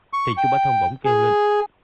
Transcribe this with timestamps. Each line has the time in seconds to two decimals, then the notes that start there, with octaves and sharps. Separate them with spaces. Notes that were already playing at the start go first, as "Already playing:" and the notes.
0.13 C#6
0.37 G5
1.05 G#4